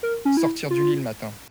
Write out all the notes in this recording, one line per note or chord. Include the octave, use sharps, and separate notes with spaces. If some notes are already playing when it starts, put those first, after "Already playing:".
A#4
C#4
E4
F4